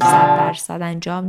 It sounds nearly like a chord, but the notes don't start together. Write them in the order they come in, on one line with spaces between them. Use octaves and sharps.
B2 F3 D3 G3